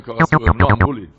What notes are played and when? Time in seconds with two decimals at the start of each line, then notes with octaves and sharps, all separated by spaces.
0.20 E3
0.32 D#3
0.46 E2
0.60 F#2
0.69 G#2
0.80 F#2